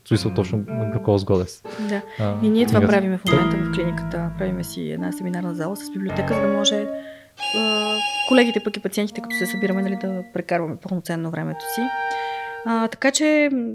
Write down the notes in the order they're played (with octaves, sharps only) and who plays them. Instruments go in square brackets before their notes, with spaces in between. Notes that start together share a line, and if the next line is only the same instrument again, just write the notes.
[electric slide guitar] F#2 F3 C4
[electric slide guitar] G3 [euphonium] A3
[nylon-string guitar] G3 G#4 A4
[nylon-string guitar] D#2 [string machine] A3
[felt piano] A2 [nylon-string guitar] B3 G#4
[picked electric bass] G#1 E3 [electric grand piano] A3 E4 A#4 [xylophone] D#6 C7 G7
[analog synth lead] D4
[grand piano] F#1 [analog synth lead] D#5
[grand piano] C#4 C#5 C#7 [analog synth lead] D5
[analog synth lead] D#5
[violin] G#5 F7
[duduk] A#3
[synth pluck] B6
[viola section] A#4 [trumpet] G5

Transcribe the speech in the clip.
Смисъл точно глюкоз годес. Да. А, и ние това книгата. правиме в момента в клиниката. Правиме си една семинарна зала с библиотека, за да може а, колегите пък и пациентите, като се събираме, нали, да прекарваме пълноценно времето си. А, така че,